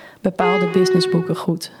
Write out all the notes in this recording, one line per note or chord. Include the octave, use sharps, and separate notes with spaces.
G#4
F#4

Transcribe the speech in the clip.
bepaalde businessboeken goed.